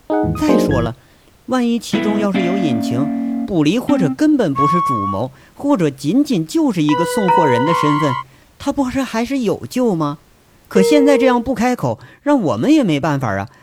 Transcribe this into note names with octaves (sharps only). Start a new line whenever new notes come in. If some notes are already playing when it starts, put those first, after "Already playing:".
D#4 G#4 F#5
D#2 G#2 E3
D#6
F#3 A#3 D4 D#4 G#4 C5
G1 E3 G#6
G3 A3 B3 E4 B4 E5
A#3 C#4 D5 E5 F5
C4
C#6
B4 B5
A#5
C6 C#6 F6
A#4